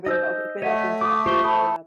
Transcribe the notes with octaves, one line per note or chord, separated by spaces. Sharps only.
D#4 C5 D#5 E6 G6
A3 A4 C#5 D#5 E5 F#5 D#7
D6 D#6
F4 G4 C5 C#6 G7
A4 C5 A5 B5 D#6